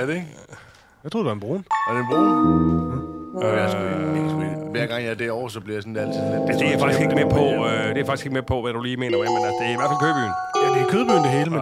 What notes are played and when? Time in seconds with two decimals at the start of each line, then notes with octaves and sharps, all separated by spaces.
1.71 A5 C#6 A6
2.12 B3 D#4 A#4 F5 D#6
2.43 E2
3.34 F#3
3.91 D#3
5.96 G#2 D#3 E3 A3 C4
9.09 F4 B4
9.26 F#5 G#5 A5
9.78 F#5 C#6
10.02 F#5 F6 F#6
10.53 F#4 G#4 F#5 G5 D6
11.09 B4 F#5 G5 A5 D#6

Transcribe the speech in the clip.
Er det ikke? Jeg troede, det var en brun. Er det en brun? Mm. Jeg er sgu, jeg sgu, hver gang jeg er derovre, så bliver jeg sådan altid lidt... Altså, det er jeg faktisk ikke med på, øh, det er jeg faktisk ikke med på, hvad du lige mener med, men altså, det er i hvert fald Købyen. Ja, det er kødbyen det hele, men Ja.